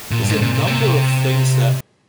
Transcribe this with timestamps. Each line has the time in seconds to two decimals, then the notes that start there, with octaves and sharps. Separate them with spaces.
0.11 A#2
0.22 G2
0.30 G#2
0.42 A#2
0.55 C3
0.63 A#2
0.67 C3